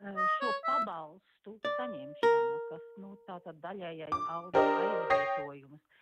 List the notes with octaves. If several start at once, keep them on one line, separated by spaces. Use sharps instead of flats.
D#5
C#5
E5
D5
A#4
D6
D4 G4 A#4 C5 D5 D#5
C#5 G5 D#6 A#6 C7